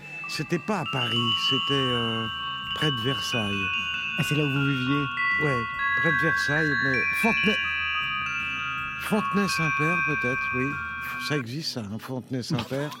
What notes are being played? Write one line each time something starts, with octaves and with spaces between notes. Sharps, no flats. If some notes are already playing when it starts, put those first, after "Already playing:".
Already playing: E7
D6
D6
E6 F7
F7
F#7
C#6 F#7
F#7
E6 G7
G6
C#6
C#6
F7
G6 F#7
C#6
F#6 D#7
E7
F#6
F7
F#6 E7
F#6
F6
C#6
C#6 B6
C#6
C#6 G#6
G#6
G6
G6
C#6 G#6
A6
C#6 G#6
D7
G6 D#7
E7
G6 F#7
F7
D#6
D#6
F6 E7
F6
F6
C#6
G6 D#7
D7
D#7
G6
G6 D7
D6
F6
F6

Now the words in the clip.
C'était pas à Paris, c'était euh, près de Versailles. Ah, c'est là où vous viviez? Ouais, près de Versailles, mais Fontenay. Fontenay-Saint-Père, peut-être, oui. Ça existe, ça, un Fontenay-Saint-Père.